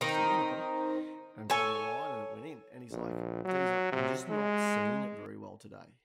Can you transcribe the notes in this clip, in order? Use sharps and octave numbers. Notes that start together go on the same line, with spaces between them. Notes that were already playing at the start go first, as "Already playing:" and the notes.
D#3 C4 D#4
A4 C#5 G#5
A#1
F#3
C3
G#3